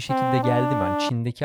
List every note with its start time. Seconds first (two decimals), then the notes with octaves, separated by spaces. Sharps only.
0.10 C4
0.44 D4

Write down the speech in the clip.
şekilde geldi ben. Çin'deki